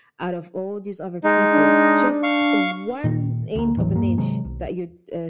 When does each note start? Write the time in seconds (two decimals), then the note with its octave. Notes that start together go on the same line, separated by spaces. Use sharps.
1.24 G#3 D#4
1.51 D4
2.23 F5 C#6
3.04 A#2 D#3
3.55 D2 A#3
3.75 D#1 A1 E3 F#3
3.95 D#1 G2 A#3
4.18 C3 D#3 F#3 G#3
4.44 B1